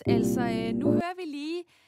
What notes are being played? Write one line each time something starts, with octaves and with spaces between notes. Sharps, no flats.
C2 A#2 G3
A#2 G#3 D4